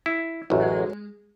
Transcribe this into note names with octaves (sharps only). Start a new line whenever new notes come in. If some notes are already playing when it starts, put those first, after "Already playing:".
E4
A1 F#2 F#4